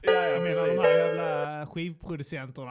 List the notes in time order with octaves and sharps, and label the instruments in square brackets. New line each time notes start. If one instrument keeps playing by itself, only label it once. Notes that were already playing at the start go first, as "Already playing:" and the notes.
[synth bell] A4 C5
B4 D5